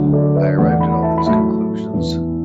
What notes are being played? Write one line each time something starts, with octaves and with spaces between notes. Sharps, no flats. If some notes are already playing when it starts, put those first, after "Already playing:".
Already playing: D2 D3 F#3
A4 D5
B4 E5
E2 E3 A3 D5 F#5
F#5 B5
E5 A5
B5
A2 F#3 A3 E5 A5
E2 E3 B3